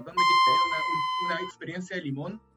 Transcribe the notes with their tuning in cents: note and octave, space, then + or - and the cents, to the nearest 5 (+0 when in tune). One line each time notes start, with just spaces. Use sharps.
C6 +0
C6 -40